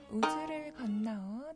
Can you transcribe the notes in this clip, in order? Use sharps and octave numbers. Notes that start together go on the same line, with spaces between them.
D#3 D#4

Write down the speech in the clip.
우주를 건너